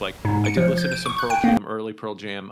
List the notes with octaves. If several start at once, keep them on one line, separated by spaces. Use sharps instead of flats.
G#2
C#7
F3
G6
D7
C#6
F#6
G5
A#3